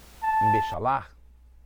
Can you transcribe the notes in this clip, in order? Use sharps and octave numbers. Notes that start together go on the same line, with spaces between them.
A5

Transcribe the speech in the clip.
em Bechalar,